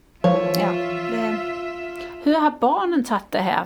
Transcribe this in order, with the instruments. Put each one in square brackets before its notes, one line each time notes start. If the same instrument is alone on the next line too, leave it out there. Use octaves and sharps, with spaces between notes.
[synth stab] E3 F3 [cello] F4 E5 [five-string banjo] C#5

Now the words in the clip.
ja, det, Hur har barnen tagit det här?